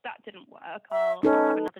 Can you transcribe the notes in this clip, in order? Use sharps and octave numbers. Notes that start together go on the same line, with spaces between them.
E5
C#4 D#4 A4 B4